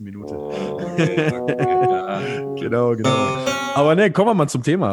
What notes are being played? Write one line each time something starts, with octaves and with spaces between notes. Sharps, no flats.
D2
F3
B2
F#4
C#3
C3
C#4